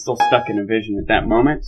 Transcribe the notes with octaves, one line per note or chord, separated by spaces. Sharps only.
G#5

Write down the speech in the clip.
still stuck in a vision at that moment.